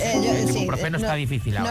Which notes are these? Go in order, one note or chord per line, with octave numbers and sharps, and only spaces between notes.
C4 D4 F#4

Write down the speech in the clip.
¿eh? Eh, yo- el ibuprofeno eh, está no- difícil ahora.